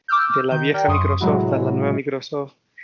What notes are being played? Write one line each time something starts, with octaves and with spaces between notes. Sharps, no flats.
D6 E6 F6 G6
D#3 G6
G4 A#4 D5 G5
F#2 C6 C#6 D#6
A2 C3 F#3 G#3 E4 F#4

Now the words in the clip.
de la vieja Microsoft a la nueva Microsoft,